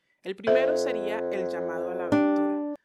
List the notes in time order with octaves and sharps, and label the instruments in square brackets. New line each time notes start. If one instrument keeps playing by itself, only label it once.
[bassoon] F2 [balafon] A4 C5 E5
[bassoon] G3 [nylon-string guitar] D4